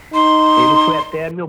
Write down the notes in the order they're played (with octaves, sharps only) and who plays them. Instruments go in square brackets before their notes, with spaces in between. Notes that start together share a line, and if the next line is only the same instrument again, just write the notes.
[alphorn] D#4 [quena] C6